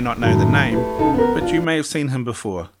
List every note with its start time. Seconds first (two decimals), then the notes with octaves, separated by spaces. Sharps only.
0.22 F#2 A2 D#3 F#3 G#3
0.72 A3 E4 G4 B4
0.99 C#3 D#4 A4
1.14 B3 A#4
1.39 D4 F4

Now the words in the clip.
not know the name, but you may have seen him before.